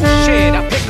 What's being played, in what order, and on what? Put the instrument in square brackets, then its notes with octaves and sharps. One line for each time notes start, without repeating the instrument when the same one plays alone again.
[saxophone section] D4